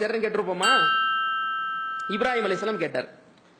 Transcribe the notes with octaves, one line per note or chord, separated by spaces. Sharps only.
E6 G6 F7 G7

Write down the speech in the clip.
தேர்றேன் கேட்டிருப்போமா? இப்ராஹிம் அலிஸ்லாம் கேட்டார்.